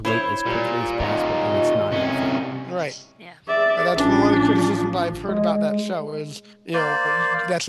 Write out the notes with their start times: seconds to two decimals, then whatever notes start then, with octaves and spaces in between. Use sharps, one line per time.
0.05 E4 C5 C#5
0.46 A#2 G3
0.99 D#2 A#2 D#5
1.91 C2 C#4
3.48 G#4 D5 E5
3.96 A1 F3 C#4 D4
5.29 G#3
6.74 A#3 C5 D5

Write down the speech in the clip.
weight as quickly as possible, and it's not healthy. Right. Yeah. That's been one of the criticisms I've heard about that show is, you know, that's